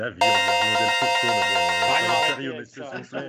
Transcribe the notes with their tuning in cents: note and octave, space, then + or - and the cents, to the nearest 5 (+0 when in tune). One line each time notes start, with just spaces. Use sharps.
C5 -15 F5 +0 A#5 +0